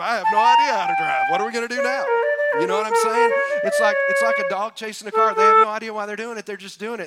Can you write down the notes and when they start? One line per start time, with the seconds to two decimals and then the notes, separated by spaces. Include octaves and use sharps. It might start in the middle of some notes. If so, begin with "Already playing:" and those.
0.23 A5
0.35 A5
0.44 A#5
0.64 A5
0.84 G5
1.76 C#5
2.06 A#4
2.22 D5
2.37 D5
2.52 A#4
2.67 A4
2.88 A#4
2.98 A4
3.13 A#4
3.29 C#5
3.49 D5
3.64 E5
3.70 D5
3.90 C#5
5.12 A4
5.35 A4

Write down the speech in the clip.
I have no idea how to drive. What are we going to do now? You know what I'm saying? It's like, it's like a dog chasing a car. They have no idea why they're doing it, they're just doing it.